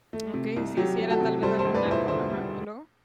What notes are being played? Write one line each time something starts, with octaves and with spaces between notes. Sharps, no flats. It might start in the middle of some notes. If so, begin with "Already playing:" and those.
A3
C3
C2
F#3 G4
A3
F#4 A4
C3
G3 A4 C5
A4 C5
D2
B4 D5
E1
C5 E5
D3 C5 E5
G3